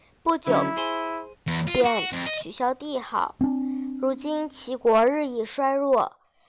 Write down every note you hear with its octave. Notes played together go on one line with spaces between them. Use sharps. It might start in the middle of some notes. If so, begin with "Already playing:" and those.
D3 F#3 C#4 E4
G#4 C5
E2
F4
F#4
F2
D#5
C4 D4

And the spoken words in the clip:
不久便取消帝号。如今齐国日益衰弱，